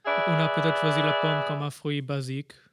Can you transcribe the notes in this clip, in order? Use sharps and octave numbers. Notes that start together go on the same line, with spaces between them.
G#4 B4 D5 E5